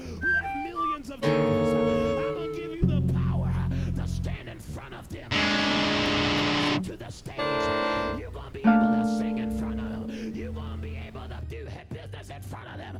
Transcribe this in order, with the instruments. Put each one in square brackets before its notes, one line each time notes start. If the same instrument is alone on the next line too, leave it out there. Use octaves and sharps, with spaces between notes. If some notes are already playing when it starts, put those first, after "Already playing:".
[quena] G6
G5
D6
[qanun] D3 D#3 G#4 [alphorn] A#3 [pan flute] A4 [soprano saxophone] C#5
[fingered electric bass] F1 F2 C3 F#3
[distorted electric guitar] D3 G#3
[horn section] A2 A3 D4 A#4 C5
[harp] A3 A#3 D4 F5 A5